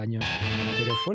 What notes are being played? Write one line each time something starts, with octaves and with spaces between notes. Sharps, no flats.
G#4 B4
G#2 A3
A4
C6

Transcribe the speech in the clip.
años, pero fue